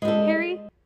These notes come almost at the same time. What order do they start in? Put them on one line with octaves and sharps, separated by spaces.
G#3 G3 A4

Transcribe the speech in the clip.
Harry